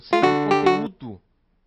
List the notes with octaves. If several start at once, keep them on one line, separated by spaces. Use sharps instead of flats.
F4
D3 F#4
G4
F#4